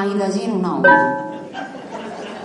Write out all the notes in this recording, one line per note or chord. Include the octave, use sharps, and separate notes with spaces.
D#4 F4 C#5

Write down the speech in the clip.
a ir de allí en una hora.